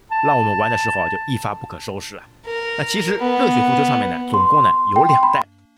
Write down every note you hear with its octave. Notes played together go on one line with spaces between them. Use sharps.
A5
A#4
B3
C6
G5
C6
B5